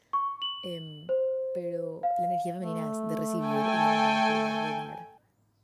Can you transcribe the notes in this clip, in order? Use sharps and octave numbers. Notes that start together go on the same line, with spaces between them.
C#6
F#7
C5
F5
A3
A4 G5 G#5